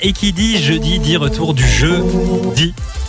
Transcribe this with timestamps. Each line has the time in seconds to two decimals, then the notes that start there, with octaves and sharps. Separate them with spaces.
0.54 A3
1.62 G#1 A5 G#6
1.90 F3 F#3 A#3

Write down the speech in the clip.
Et qui dit jeudi dit retour du jeu. Dit.